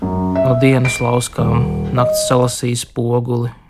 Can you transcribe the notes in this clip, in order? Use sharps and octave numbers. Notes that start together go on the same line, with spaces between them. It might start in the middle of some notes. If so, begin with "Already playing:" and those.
F#2
E5
D7
D#1
D#5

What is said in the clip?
No dienas lauskām nakts salasīja spoguli,